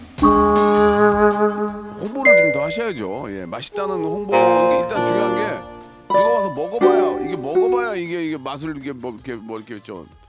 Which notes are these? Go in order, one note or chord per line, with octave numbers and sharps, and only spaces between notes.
G#3 D4 C#6 D#6
B4 D5 C7
G#4
A#2 C5
A#2 D4
D5 B5
D4 F#4 G4
F#4